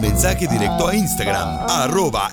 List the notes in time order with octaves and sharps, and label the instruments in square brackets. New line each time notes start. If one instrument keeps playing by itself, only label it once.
[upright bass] B1 G#2
[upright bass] D3 [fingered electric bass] F3 A3
[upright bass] D#2 D#3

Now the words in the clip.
mensaje directo a Instagram. Arroba